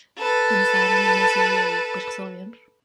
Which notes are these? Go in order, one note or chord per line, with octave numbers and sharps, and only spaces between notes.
A4 B4